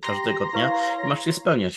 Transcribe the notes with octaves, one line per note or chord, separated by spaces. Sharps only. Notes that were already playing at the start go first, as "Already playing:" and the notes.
G4 A#5 C6 A#6
E4 B4 C#5 F5 C#6